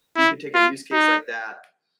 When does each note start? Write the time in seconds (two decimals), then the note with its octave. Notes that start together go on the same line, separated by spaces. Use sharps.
0.17 E4
0.55 F4
0.93 D#4